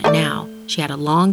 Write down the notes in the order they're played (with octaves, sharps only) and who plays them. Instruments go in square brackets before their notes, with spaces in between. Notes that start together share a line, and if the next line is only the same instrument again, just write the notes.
[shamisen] A3 A#4 D5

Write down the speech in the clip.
it now. She had a long